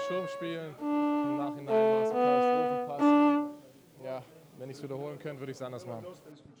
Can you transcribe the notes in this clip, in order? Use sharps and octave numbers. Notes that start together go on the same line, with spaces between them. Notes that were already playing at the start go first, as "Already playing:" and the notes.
Already playing: C#5
D4
A3
B3
D4